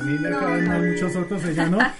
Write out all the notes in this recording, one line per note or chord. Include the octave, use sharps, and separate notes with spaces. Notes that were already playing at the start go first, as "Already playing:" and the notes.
D4 F#6
G#4 D5 G#6
D4 B6
A6
D5 G#6
G#4
B6
F4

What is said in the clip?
A mí me No, caen no. mal muchos otros, ella no.